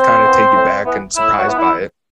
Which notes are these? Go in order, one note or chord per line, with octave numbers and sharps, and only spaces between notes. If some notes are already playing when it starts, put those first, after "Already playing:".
Already playing: C4 C5
E3 B3
A2
E3 B3
A2 E4
F#3 F#4
E3 B3
E4